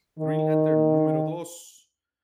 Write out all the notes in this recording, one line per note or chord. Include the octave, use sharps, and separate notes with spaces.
D#3